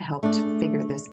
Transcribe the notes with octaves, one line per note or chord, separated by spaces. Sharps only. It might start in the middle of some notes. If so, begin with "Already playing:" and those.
A3 D4 G#4 D5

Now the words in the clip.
helped figure this